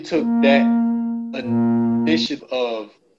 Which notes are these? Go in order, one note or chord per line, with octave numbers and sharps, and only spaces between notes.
A#3
A#2 A#3